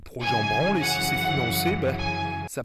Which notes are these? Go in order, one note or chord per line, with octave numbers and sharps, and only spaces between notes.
F#2 C#3 E3 G#5
F#5
G#5